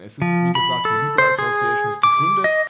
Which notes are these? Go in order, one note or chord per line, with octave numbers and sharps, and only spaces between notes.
F3
B5
A4
C5
G#4
D6
D#5